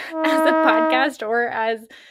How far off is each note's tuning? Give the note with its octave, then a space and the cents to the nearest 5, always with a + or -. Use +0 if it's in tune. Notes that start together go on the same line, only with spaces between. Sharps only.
D#4 +35